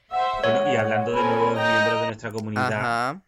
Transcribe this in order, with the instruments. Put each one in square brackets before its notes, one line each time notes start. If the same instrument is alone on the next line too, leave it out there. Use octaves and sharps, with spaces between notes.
[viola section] C5 E5 [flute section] F#5
[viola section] G#3 [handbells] C#5
[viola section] C4 A#4 G#5 [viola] A4 [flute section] B5
[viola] D#5 A#5 [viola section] G5 [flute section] G6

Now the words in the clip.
Bueno, y hablando de nuevos miembros de nuestra comunidad, Ajá.